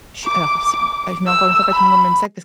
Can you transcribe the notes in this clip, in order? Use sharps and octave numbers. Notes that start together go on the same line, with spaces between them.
D6
E6
B5